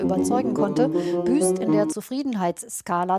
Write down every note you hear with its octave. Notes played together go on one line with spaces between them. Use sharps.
F2
F#2
G#2
B2
D3
D#3
F3
F3
F#3
D#3